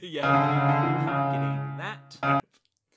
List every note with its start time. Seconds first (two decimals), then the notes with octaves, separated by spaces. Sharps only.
0.23 C#3
0.33 D3
0.55 C#3
0.69 D3
0.83 E3
1.07 C#3
2.23 C#3